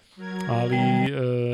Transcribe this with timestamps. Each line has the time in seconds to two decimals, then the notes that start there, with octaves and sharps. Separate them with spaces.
0.16 F#3 A#4 G#6
0.73 D#3 G3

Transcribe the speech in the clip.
ali e,